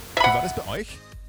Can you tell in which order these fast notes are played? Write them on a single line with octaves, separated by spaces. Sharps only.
E5 B5 F#5